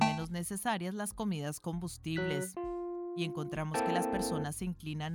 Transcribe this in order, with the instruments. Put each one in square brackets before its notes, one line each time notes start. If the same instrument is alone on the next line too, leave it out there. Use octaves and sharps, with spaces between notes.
[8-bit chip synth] A3 G5 A5
[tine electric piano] F#3 F#6 B6
F4
A#3 C4 E4 A4 G5 A5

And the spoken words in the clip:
menos necesarias las comidas combustibles y encontramos que las personas se inclinan